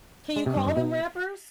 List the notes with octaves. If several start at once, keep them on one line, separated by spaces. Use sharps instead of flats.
G#3
C3
G2
F#2
B2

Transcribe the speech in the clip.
Can you call Um, them rappers?